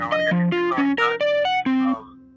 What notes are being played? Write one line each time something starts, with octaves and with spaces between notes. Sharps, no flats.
D#5
F3
F4
C#4
A#4
D5
F#5
C4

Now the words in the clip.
I want to get these two songs done." Um,